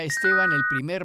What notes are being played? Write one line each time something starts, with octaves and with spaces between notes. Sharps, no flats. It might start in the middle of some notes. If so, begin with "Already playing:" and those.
A#6
G6
F#6
D#6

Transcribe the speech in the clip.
a Esteban el primer